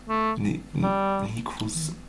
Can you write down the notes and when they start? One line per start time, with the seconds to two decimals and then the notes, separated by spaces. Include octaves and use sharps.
0.09 A3
0.83 G3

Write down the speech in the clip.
Nikos...